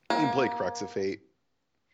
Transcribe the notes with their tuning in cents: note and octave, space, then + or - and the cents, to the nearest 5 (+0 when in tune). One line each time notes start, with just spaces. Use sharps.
A#3 +25